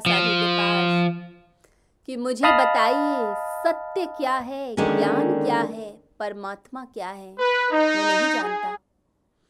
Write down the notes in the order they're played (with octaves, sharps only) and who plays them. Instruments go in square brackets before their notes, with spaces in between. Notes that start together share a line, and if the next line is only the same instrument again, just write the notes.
[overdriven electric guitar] F3
[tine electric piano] D#5 F5 A5 B5 D#6 F6
[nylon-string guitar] D3 D#3 G#3 A#3 C#4
[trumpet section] B4
D#4
G#4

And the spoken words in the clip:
साधु के पास कि मुझे बताइए, सत्य क्या है, ज्ञान क्या है, परमात्मा क्या है? मैं नहीं जानता।